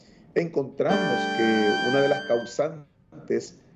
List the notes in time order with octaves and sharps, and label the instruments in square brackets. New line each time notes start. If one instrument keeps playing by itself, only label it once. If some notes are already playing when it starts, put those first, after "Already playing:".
[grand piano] G3 A3 D4 [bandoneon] G5 [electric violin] G6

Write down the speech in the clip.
encontramos que una de las causantes